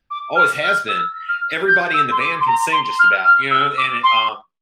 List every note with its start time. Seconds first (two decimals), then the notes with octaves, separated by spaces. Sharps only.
0.10 D6
0.35 F6
0.63 F6
0.88 E6
1.28 F6
1.67 G6
1.94 E6
2.11 C6
2.20 D6
2.40 C6
2.47 A#5
2.72 C6
2.99 F6
3.25 F6
3.51 E6
3.77 D6
4.03 C6